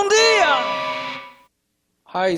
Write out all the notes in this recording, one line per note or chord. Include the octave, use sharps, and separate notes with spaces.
C3 B3 C#5 D#5 B5 D6